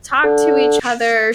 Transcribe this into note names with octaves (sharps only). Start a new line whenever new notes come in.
D3